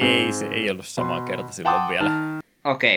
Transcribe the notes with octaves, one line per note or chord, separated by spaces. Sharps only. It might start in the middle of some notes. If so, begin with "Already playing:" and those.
G#2 C4
B2 C6
F#5 G5 A5 C6 D6 D#6
D#3 A5 F6